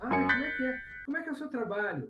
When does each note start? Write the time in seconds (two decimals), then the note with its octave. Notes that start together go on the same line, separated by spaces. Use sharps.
0.11 F#2 G#5 C#7
0.29 F#6 G6 A6 B6 C#7